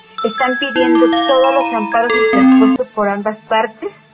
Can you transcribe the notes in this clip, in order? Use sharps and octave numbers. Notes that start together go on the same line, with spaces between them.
E6
G#6
E4
D6
F5
B5
A#5
G#6
A4
C4
C6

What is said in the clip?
están pidiendo todos los amparos interpuestos por ambas partes